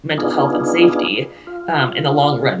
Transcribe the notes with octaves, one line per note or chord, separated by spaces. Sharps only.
B3 D4 D#4 F4 G#4
F4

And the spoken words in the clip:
mental health and safety um, in the long run